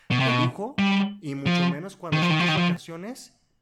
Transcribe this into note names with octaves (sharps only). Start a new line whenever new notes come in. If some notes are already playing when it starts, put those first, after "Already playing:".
B2
C3
B2
G3
F3
D#3
F3
D#3
F3
D#3
F3